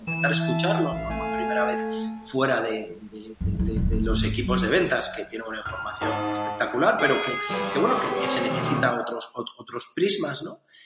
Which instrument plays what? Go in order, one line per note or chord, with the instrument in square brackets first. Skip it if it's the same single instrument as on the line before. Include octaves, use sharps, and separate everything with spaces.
[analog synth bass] E3 [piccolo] E7
[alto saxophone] E5 [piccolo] A5
[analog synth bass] A1 [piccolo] F5
[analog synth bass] A3 [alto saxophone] G#5
[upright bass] G2 D#3
D3 E4
D#1 E2
A3
G#2
F#3
[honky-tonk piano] F6 F7
G#2 D#5 A5
[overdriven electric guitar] G#4
G3 B4
B3 G4
C4 C#5
D#2 B2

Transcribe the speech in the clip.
Intentar escucharlos, ¿no? Por primera vez fuera de, de, los equipos de ventas que tienen una información espectacular, pero que, que bueno, que, que, se necesita otros, otros prismas, ¿no?